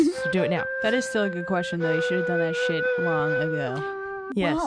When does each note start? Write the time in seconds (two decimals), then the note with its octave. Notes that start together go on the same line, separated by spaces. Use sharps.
0.13 C5
0.36 D5
0.56 B4
0.60 C5
1.79 B4
3.68 G4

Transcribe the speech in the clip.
So do it now. That is still a good question, though. You should have done that shit long ago. Yes.